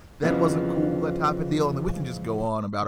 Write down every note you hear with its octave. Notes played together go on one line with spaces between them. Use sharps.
F2 C#3 E3 F3 G3 B3